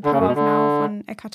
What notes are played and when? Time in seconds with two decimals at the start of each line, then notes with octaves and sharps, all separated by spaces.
0.04 D3
0.12 C#3
0.20 F#2
0.27 B2
0.35 D3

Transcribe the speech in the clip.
Power of Now von Eckhart